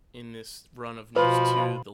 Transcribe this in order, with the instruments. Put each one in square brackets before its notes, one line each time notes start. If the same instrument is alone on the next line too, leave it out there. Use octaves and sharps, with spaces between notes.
[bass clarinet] B2 [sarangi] F3 [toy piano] B4 [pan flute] B5